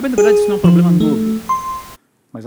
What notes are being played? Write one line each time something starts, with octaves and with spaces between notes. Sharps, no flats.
G#4
F3
A3
C6